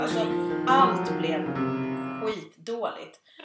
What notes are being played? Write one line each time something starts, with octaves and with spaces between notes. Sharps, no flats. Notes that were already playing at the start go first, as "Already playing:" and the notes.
Already playing: D#3
F3
F3
D#3
F3
F#3
F3
D#3
C#3
C3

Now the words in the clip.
Alltså allt blev skitdåligt.